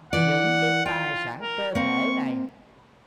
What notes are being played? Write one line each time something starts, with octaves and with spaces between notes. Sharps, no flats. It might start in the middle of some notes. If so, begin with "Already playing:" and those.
E3 D5 F#5
F4 G5
A#4
A#3 C4 C#6